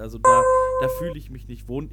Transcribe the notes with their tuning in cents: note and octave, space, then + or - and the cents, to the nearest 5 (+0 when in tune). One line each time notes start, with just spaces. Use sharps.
C5 -25